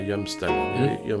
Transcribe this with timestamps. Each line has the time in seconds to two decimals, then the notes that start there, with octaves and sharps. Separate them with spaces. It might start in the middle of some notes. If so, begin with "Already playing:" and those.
Already playing: C#3 D#4
0.48 G#2 F#3 A#3 F#4